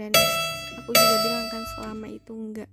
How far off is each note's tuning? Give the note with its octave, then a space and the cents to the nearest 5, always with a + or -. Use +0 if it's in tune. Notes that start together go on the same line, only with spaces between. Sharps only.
E5 +10
E5 +0